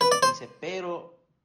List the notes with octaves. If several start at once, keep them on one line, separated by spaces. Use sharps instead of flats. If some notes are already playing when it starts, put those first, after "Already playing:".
B4
D5
C5